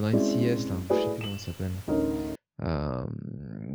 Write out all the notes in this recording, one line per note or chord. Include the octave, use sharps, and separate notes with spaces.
G#3 C4 C#4 E4 D5
A3 E4 G#4 B4 D5
E7 F#7
A1 D2 D#4 A#4 C#5 D#5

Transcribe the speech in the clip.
dans NCS là, je sais plus comment elle s'appelle. Euh,